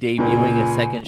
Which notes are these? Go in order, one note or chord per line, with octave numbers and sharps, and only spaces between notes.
C#2 A#2 G#5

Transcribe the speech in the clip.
debuting a second